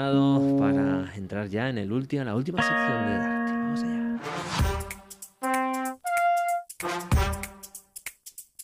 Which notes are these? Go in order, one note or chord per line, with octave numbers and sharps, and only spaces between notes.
C#3
A#3 C#5 D#5
C4
F5